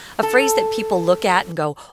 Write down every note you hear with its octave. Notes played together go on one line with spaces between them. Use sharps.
A4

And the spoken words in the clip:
a phrase that people look at and go,